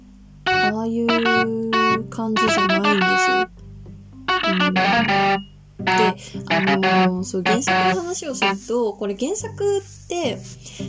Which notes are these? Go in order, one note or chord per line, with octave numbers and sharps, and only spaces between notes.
F#4
E4
F#4
F#4
F#4
E4
F#4
E4
D4
F#4
F#4
E4
D4
F#3
G3
A#3
G3
F#3
E3
C#3
F#3
F#3
F#3
G3